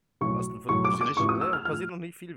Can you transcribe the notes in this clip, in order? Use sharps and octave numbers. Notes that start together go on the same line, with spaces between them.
B1 A2 F#3 C#6
B1 A2 F#3 C#6
D6
D6
A1 A2 F3 C#6
D#6
E6
F6
A2 F3 F6